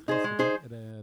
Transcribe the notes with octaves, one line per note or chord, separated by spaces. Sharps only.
D#4 G#4 C5
G#3
D#4 G#4 C5